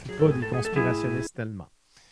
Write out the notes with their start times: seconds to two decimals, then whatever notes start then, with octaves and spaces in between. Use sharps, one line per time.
0.09 F#3 G#4
0.19 A4
0.25 A2
0.31 G#4
0.40 A2 A4
0.54 A3 G#4
0.65 A4
0.72 F#3 E4 G#4
0.88 A2
1.04 A2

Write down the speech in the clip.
suis pas des conspirationnistes tellement.